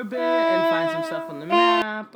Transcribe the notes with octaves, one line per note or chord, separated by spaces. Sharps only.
E4
F4